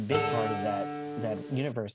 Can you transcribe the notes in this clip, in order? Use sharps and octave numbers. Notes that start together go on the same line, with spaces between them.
D3 A4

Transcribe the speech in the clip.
big part of that that universe